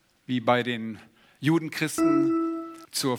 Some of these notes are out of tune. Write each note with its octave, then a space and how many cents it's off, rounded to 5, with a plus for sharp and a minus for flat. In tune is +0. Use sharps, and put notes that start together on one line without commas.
E4 +0 E6 +0